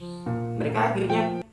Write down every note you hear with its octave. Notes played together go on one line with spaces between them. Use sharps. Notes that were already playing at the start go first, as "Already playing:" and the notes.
Already playing: F3
A#2
A#3
F3 G5